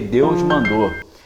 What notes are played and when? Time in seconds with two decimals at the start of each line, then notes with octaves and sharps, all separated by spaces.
0.23 F3
0.50 G6
0.65 C7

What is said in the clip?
Deus mandou.